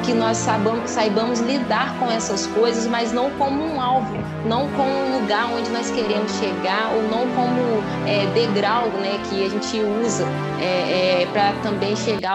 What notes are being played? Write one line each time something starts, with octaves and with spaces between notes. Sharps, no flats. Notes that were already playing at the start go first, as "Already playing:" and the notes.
Already playing: A#2 F3 A3 D4 F4
F3 G#3 B3 E4
G3 B3 E4
F#2 D#3 G#3
G#3 C#4 F#4 A#4
G3 B3 D4 F#4 A4
C3 E3 G3 B3 D4
A3 C4 F4
D3 G3 C4 E4 G4
B2 F#3 A3 D4